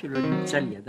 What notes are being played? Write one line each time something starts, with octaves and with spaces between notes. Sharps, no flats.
C4
D#3
F#3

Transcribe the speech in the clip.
שלו נמצא ליד